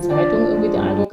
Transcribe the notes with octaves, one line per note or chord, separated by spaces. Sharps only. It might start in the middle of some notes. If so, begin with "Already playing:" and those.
Already playing: F3
D4 D5
F3
G#3
G2